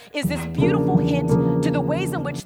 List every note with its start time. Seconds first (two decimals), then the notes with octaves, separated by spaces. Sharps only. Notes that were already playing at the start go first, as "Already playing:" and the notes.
0.24 E2
0.58 C#3 F3 A#3 D4
0.94 E2
1.29 C#3 F3 A#3 D4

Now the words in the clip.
is this beautiful hint to the ways in which